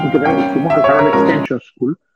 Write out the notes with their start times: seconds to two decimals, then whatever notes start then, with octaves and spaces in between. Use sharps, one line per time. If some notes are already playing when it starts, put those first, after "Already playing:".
Already playing: G#2 E3 G#3 C4 F5 G5
0.25 C3 G3 A#3 C#4 G5
0.70 E5
0.84 C#5
0.99 A#4
1.13 A#2 F3 G#3 C#4 A#4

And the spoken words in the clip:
porque fuimos al Harvard Extension School,